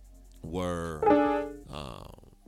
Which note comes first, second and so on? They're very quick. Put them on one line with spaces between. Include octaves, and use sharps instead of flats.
A4 G#4 D4